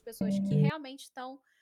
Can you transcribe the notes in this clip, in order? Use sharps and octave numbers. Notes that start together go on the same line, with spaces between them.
G3
D3